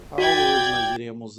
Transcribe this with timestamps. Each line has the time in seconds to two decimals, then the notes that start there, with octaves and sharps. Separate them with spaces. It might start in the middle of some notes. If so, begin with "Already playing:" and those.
0.18 F#4 D5 G5 G#6